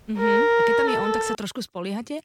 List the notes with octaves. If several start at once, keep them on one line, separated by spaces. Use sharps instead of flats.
A#4
A4